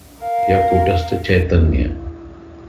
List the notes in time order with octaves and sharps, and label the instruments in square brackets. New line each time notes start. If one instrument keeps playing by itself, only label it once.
[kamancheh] A#4 F5